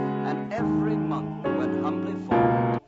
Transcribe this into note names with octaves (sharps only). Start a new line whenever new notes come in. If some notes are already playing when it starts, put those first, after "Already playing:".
Already playing: C#3 G#3 B3 F#4 B4
D#2 D#3 G#3
G#2 F#3 C#4 G#4 C#5
C#2 B2 A#3 F4